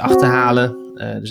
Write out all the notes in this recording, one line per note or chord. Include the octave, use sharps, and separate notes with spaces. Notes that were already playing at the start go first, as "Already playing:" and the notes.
C4 F#4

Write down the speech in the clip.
achterhalen. dus